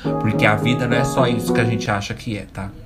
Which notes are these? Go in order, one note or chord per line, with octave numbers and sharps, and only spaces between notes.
D#3 A#3 C#4 G#4
D#3 A#3 C#4 G#4
D#3 A#3 C#4 G#4
D#3 A#3 C#4 G#4
F3 B3 F#4 B4
F3 B3 F#4 B4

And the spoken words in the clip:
Porque a vida não é só isso que a gente acha que é, tá?